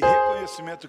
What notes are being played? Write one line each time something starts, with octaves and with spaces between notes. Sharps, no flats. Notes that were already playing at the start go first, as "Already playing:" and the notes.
G#4 C5